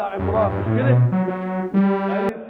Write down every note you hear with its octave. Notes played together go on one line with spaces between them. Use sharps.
F#2
G2
G2
A2
B2
F#3
F#3
G3